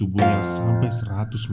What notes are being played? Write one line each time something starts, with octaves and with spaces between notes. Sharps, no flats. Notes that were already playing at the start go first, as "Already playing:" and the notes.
F2 F5